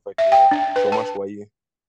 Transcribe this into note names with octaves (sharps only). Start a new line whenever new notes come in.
E5
G5
D4
B4
A5